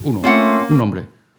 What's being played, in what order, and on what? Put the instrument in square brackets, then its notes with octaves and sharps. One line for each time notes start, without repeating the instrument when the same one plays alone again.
[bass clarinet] A3 [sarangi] A#3 [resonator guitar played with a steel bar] C4 F4 F#5 [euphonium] C#4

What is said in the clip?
Uno, un hombre.